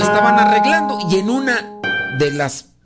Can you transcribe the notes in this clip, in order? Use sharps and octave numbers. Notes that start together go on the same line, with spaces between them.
G#3
G5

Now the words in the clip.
estaban arreglando y en una de las